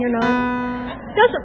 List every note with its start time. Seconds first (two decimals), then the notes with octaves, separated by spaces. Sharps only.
0.22 B3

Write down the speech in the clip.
you're not? Doesn't